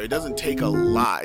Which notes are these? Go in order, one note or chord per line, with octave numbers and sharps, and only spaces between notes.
E5
G#4
C4
D#3
F4
D#1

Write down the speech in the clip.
It doesn't take a lot.